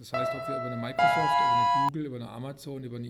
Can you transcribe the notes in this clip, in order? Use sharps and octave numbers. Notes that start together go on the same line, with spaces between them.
E5
F5 G#5 B5